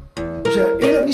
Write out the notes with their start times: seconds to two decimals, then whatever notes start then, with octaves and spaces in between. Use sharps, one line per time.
0.17 E2
0.45 A#4
0.82 A#4 D5 D#5